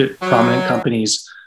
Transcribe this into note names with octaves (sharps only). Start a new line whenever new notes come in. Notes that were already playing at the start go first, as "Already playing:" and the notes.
F#3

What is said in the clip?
at prominent companies,